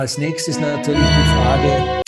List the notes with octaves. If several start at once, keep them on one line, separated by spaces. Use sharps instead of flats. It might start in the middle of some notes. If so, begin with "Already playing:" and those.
B4
B3 D#4
D2 G#2 D#3 E4 F#6
F#4 C5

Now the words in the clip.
als nächstes natürlich die Frage,